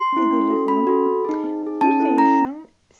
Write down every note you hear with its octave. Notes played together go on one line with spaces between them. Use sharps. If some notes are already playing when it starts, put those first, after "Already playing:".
Already playing: C6
C#4 E4
C#4
F#4 A4
C#4 B5
F#4 A4
C4
D#4 G#4
C4
D#4 G#4
C#4 A5
E4 A4
C#4 A#5